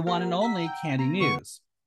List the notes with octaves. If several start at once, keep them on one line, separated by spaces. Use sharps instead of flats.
A#3 G4 A#4 F#5
F#5 A#5 E6 B6
G5
B3 A#5
D3 B4 F#5 C#6